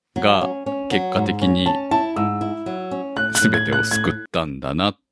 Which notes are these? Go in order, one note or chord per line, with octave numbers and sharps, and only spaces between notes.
F#3
C#4
C#4
F#3
G#2
C#4
C#4 A5
E4 A5
G#2 E6
E4
F#3
C#4
A2 F#6
F#6
A2
G#6
A2
F#6
A2 G#6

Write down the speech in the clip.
が結果的に全てを救ったんだな